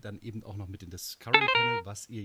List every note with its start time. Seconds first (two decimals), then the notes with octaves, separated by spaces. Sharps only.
1.34 A4
1.41 G#4
1.48 C5
1.55 A#4